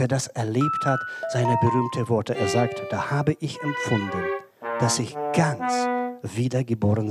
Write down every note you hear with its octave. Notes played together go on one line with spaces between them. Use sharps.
E6
F#6
E5
A#5
C6
G4 F5
D5
B4 B5
G4 C#5
A#2
D3
B3